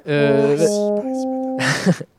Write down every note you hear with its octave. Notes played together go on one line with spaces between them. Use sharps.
A3
G#3
C4